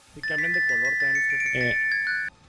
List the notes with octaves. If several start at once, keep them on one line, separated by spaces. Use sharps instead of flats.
A6
B6
A6
B6
B6
A6
C#7
D7
D7
C#7
A6
A6
G#6
F#6